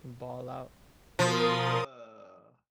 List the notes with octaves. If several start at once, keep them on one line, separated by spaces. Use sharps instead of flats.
B2 F3 A#4 C6 D#6 A6